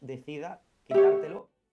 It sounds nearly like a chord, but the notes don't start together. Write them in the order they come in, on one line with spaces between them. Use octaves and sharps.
E5 G4 C#5